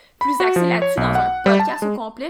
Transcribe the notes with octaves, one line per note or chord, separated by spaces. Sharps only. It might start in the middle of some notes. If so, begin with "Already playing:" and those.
B5
F#4
F3
C#5
B1
F#5
G3
A5
G#3